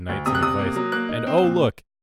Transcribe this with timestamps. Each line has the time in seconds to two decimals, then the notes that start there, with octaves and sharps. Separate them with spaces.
0.09 D2
0.26 C3 D#6
0.35 F#6
0.42 C3 D#6
0.59 A#3
0.76 F#3
0.92 A#3 F#6
1.09 D#4
1.27 C4
1.43 A#2